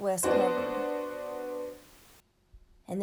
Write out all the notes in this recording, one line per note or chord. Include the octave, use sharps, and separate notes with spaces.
B3 D4 F#4 C5